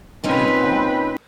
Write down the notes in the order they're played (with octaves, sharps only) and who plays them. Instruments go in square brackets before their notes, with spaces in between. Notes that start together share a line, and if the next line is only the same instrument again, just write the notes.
[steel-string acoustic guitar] A#2 C#4 D#4 [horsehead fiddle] C4 B4